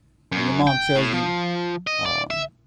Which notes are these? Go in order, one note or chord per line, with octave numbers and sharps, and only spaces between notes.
F#2
G5
A2
F3
D#5
D5
E5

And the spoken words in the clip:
when your mom tells you, um,